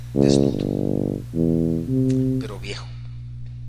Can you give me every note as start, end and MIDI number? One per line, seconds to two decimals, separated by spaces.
0.15 0.51 37
0.52 1.15 31
1.34 1.83 40
1.88 2.40 48